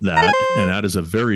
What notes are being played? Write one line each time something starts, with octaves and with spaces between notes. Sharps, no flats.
A#5
A4
G#5
C5